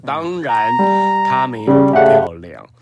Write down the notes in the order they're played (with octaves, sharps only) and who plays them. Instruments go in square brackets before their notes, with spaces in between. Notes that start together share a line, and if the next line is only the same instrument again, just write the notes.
[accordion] A#5
[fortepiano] G3
[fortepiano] C#3 [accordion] G3
[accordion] C#3 A3 [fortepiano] G4 F#5